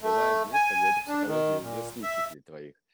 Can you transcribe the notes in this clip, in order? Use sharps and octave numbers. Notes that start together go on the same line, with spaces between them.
A3
G#5
D4
D#3
A#2
E5